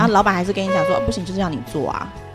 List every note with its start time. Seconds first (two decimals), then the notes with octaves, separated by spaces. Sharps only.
0.67 C#5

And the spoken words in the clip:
啊，老板还是跟你讲说，不行，就是要你做啊。